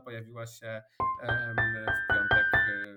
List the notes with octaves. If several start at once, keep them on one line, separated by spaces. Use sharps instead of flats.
C6
G6
A6
G6
F#6
G6
A6